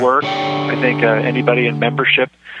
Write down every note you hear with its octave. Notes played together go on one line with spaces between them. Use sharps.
D3 G4 C#5 D5 G5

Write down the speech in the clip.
work. I think uh, anybody in membership